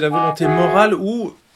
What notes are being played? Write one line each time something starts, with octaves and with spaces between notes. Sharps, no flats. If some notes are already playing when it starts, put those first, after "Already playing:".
D#5 F#5 G#5 D6
F#4 G#4 E5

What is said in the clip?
la volonté morale ou